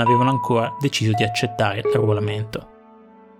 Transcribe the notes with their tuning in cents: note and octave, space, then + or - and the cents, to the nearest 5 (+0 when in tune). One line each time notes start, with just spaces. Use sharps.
B5 -15
F5 +40
G#4 +20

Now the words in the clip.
avevano ancora deciso di accettare l'arruolamento.